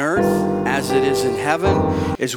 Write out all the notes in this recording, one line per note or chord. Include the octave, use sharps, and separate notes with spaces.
G1 G2 D#3 G3 F4
G4
G1 F2 D#3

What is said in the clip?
earth, as it is in heaven. As